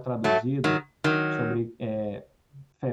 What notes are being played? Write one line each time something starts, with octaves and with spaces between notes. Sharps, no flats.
F#3 A3
D#3 F#3
D#3 F#3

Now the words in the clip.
traduzido sobre é, fé